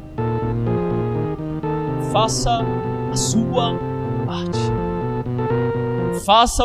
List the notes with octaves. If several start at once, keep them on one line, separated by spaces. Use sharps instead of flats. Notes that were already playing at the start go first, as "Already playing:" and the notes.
A#2 A4
A#2
F3 G#4
A#2
D#3
D#3
D#3 A4
C3
B2
B2
B2 A4
B2
C3
F3
C3 A4
C3
A#2
F3
A#2 A4
F3
B2
B2
A4
B2 A#4
B2
F3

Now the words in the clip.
Faça a sua parte. Faça